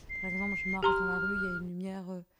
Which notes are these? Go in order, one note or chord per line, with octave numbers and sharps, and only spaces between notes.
C7
G4 A#5 C6 F6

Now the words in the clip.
Par exemple, je marche dans la rue, il y a une lumière euh,